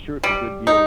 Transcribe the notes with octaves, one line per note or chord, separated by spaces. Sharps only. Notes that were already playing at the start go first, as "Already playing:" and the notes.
G3
D#4